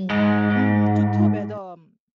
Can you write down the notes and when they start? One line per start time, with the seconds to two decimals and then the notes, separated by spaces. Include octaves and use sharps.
0.10 G#2 G#3
0.50 G#2